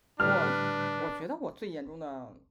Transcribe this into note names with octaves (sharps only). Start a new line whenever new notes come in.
A2 D3 G3 D4 B4 F6